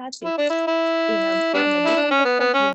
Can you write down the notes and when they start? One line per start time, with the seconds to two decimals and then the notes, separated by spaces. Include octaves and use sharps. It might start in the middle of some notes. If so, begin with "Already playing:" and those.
0.24 E4
0.38 D4
0.50 E4
0.67 E4
1.54 G3 B3 D4
1.85 E4
1.96 D4
2.11 C#4
2.25 B3
2.40 B3
2.54 C#4